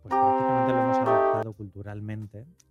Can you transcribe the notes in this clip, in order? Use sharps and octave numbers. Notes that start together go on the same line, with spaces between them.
C4 G4 A#5
A3 D#4 G4